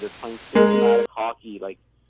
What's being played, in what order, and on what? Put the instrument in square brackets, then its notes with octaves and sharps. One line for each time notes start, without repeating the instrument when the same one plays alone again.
[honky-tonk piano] G#3 [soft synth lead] A#4